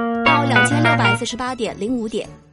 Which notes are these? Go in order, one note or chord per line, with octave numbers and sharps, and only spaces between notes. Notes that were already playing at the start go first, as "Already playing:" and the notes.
Already playing: A#3
A#2 C#4 C#5
B3 B4
A#2
A#3 A#4
A#4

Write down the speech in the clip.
报两千六百四十八点零五点，